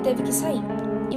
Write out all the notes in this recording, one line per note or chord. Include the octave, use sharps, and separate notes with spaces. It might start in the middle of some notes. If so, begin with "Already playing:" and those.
Already playing: C#3 F#3 G#3 A3
C#3
C#3
A3
A3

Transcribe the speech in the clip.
teve que sair e